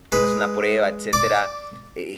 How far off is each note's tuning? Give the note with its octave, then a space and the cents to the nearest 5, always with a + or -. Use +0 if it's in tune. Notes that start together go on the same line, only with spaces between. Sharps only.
G#3 +0 B4 +0
D5 +0 D6 -15